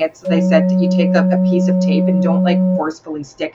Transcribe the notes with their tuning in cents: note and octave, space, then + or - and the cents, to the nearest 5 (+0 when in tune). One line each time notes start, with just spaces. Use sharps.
F#3 -5